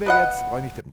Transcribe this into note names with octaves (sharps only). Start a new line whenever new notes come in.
B4 D#5 F#5